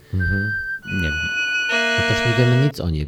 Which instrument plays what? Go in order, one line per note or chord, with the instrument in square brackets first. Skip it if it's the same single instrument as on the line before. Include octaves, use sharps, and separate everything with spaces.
[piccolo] G6
[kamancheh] F#6 [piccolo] D#7
[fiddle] A#3 E5